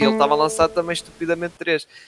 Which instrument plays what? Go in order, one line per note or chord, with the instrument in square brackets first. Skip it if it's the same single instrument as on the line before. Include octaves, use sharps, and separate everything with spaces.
[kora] A3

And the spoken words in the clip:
E ele estava a lançar também estupidamente 3.